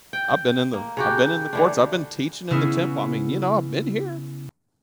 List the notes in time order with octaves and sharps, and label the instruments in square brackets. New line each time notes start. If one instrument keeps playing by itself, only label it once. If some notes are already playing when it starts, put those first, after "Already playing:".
[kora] G5
A#3
C#3 F#4 G4
D3 E3 D4
[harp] C#3 B3 C#4 E4 G#4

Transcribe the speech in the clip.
I've been in the I've been in the courts. I've been teaching in the temple. I mean, you know, I've been here.